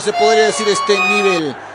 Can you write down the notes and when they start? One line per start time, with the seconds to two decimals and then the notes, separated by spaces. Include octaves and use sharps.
0.13 F5
0.51 D5 C#6
0.92 F#4 D#6